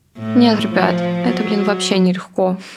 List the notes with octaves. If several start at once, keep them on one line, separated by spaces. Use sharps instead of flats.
A2
F3
F#3